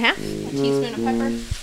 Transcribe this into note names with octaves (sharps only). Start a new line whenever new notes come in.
G#1
C#3
A#2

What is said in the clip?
half, a teaspoon of pepper,